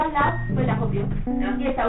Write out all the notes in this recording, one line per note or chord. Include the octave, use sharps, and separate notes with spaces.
A#2 A#6
B2 D3 G3
B3 C#4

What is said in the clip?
al lado, pues la copió y está